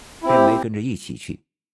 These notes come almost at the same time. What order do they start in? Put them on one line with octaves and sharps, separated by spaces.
E4 C4 G4